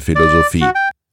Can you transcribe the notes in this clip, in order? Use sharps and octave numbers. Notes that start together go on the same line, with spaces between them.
D5
F#4
G5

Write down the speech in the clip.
Philosophie.